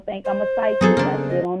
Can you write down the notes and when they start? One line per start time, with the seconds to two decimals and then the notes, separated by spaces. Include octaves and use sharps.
0.24 C5
0.81 F#3 B3 D#4 G#4 A4
0.97 C#3 A#3 D4
1.29 D#5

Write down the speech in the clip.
think I'm a psychic. I still don't